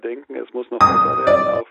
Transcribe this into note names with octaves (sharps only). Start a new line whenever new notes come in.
D#6
D5